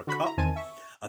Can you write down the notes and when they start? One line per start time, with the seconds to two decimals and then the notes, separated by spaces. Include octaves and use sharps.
0.07 D3 F#4 B5
0.23 E4 A#5
0.37 E2 D#3 C4 G#5 A5 D#7
0.56 E5 C#6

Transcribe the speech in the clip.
a cup. I